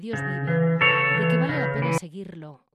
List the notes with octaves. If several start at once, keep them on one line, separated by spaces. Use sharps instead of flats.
C#3
E3
C#3 A4 C#5
E3
C#3
E3